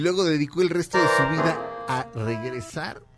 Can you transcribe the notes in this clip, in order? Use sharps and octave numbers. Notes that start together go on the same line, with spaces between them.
E3 A#4 C5 D5 A#5
A#2 E3 A3 C4 G#4
A#3
E4